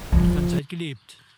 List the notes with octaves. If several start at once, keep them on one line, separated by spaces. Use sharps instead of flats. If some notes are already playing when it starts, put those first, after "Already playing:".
F3